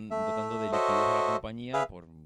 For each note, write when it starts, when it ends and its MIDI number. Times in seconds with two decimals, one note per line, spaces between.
0.11 0.72 57
0.11 0.72 76
0.72 1.36 66
0.72 1.36 69
0.72 1.36 72
0.72 1.36 73
0.72 1.36 75
0.72 1.36 76
1.73 1.83 68
1.73 1.83 71
1.73 1.83 76
1.73 1.83 77